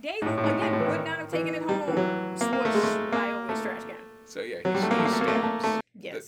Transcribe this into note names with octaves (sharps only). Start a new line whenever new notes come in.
G#2
A2
A2
G#2
A2
A2
E3
D#3
E3
G3
E3
F#3
A#3
A#3
A3
G#3
A3
A#3
A3
F#3
G3
A3
A#3
A3
A#3
A3
A#3
A3
A#3
A3
A3